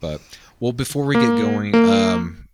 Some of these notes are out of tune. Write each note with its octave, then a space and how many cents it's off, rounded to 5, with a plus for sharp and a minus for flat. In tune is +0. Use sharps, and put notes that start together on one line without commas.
A#3 +10
A#3 -20